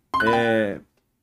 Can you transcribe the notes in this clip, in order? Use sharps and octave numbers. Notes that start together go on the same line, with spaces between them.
C6
F#6
B5
G5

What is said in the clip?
é,